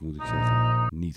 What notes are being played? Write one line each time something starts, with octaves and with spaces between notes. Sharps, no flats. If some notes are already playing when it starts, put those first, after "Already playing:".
A#1 D#4